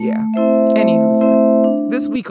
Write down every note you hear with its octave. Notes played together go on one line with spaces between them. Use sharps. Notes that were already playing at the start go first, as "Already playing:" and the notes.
Already playing: A3
C4 E4 C5 E5
A3
C4 E4 C5 E5
D4